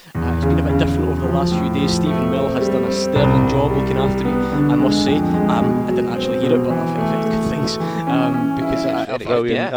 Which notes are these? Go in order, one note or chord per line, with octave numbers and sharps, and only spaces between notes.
E2
C#3
C#3
F#3
F3
A2
F3
A3
C4
G3
C4
C2
C2
G3
G3
B3
D3
G#3
F2
G#3
B2
F#3
C4
B2
E3
A3
A3
A3
E3
C#4
C#4
E4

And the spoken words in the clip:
Uh, it's been a bit different over the last few days. Stephen Mill has done a sterling job looking after you, I must say. Um, I didn't actually hear it, but I've, I've heard good things um, because Yeah, I, it's I've, very Brilliant, good.